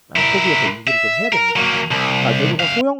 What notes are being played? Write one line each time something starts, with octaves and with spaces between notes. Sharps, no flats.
E4 A#4
E5
A#4
F#3 A#3
C2
F#2 F5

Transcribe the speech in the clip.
어, 소비에서 인지를 좀 해야 됩니다. 아, 결국은 소형